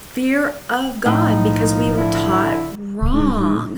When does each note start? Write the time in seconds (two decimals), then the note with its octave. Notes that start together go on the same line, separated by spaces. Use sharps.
1.06 B1 A2 F3 D#4
1.97 D3 E4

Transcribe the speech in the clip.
fear of god because we were taught wrong.